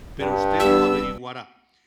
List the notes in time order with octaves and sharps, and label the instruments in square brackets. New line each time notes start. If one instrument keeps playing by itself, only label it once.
[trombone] G2
[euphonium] G3 [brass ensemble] B3 D4 [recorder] E6